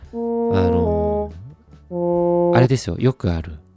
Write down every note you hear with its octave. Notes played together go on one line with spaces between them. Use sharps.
A#3
G#3
F3